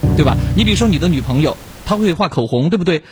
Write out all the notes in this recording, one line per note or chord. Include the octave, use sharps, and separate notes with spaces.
C2 F#2 B2 D3